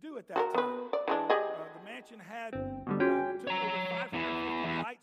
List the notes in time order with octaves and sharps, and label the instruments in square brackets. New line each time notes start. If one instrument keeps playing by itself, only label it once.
[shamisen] F#4 A4 A#4
B3 B4
D5
E3 G#3 D4
G4 G#4 D#5
[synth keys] G1 C4
B2 D3 G3
[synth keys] C#4 G5 [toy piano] F4 F#4 G#4
[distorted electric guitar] C#5 A#5
E2 E3
E2